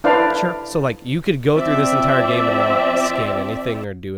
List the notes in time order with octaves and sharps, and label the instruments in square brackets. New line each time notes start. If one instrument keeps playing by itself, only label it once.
[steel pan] D4 E4 B4 C5 D5 F5
[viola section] F3 C4 D5 E5